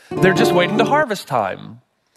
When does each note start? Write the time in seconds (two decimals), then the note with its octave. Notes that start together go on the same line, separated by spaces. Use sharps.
0.11 F#4
0.16 D3 F4
0.36 G#3 D4 F4 F#4
0.54 D3 D5
0.74 G#3 D4 F#4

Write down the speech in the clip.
they're just waiting to harvest time.